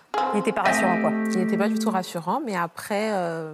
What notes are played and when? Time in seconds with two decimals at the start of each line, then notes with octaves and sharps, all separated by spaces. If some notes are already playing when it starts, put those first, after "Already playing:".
0.14 C4 G#4
0.65 A3 C4 G4 D#5 E5 G#5